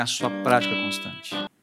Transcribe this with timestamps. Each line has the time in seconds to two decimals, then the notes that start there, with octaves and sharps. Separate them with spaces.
0.21 G2 A#3
0.61 E4
1.32 G2 F3 B3 D4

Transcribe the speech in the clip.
a sua prática constante.